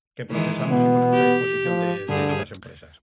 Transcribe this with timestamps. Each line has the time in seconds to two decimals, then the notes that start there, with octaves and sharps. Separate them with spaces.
0.31 D#3 E3 G#3
0.70 B2 B3
1.13 G4
1.66 F3
2.08 G2 D3 G#4